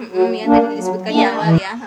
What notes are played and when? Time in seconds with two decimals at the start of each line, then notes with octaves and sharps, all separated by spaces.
0.11 F#3
0.45 A#3 D4
0.78 F#3
1.10 A#3 D4
1.43 E3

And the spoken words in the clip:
Mm-mm, yang tadi disebutkan di Iya. awal ya.